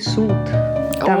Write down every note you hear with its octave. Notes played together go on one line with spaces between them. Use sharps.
D2
D2 D5
D2 D#5
C#3 D5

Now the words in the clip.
суд». Там